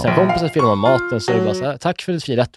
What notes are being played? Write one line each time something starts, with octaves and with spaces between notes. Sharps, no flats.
A#1
F5
C#6
F4
F#3